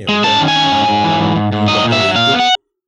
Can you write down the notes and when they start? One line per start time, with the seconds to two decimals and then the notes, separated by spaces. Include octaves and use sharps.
0.09 G#3
0.24 C#4 A5
0.40 D#3
0.48 G#5
0.56 C#4
0.72 G#2
0.88 G#2
1.04 E3
1.20 G#2
1.36 G#2
1.52 G#2
1.68 F#3 D#5
1.84 A#2
1.92 E5
2.00 F#3
2.15 A#2 F5
2.32 B3
2.40 F#5